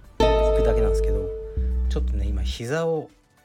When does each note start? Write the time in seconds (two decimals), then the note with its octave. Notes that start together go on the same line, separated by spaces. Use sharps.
0.20 G#1 A4 D#5
1.57 B1